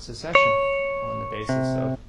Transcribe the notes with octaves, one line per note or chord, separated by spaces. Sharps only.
C#5
C3